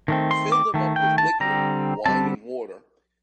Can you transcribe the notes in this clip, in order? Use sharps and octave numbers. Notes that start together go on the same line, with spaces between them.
D#3 A3 C4
C6
D6
D#3 A3
G5
A5
D3 G3 C4 A#5
D3 G3 C4 A5